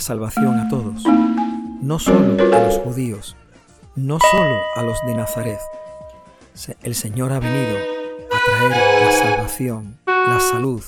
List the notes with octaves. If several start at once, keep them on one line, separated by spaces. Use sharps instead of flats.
A3
A#3 C4 D#4 E4
G#5
G3 C4 C#4 F#4 A#4 C#5
F4 F#4 A#4 B4 C#5
A4 A#4 C#5 F5 G#5
D#5 B5
D#4 B4
B4 B5
G#2 B4 F#5 G#5
F#4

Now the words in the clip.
salvación a todos, no solo a los judíos, no solo a los de Nazaret. El Señor ha venido a traer la salvación, la salud,